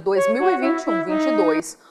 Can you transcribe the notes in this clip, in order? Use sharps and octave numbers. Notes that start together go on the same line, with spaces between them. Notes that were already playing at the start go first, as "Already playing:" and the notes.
C#5
F#4
E4
E4
D#4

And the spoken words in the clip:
2021-22,